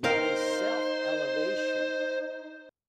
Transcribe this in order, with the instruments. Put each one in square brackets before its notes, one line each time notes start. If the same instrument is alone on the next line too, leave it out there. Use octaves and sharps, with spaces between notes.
[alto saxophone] D#4 [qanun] A#4 F5 G5 [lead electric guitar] C5